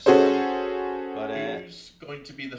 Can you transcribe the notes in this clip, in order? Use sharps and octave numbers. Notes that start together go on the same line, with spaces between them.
C#4 F#4 G#4 A4 C5